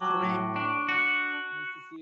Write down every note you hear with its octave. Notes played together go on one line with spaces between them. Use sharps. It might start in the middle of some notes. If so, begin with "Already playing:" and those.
Already playing: F#3 G5 A5 C#6 D6
A2
D4 C#6
F#4